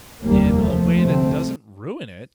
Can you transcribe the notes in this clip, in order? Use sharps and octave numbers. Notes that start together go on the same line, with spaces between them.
F1 D#2 G3 A#3
F3 A3
D2 C3 A3 C4